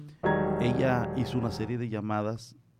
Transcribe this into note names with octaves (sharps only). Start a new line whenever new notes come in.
E1 D#3 F#3 G3 A#5 G#6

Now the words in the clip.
ella hizo una serie de llamadas,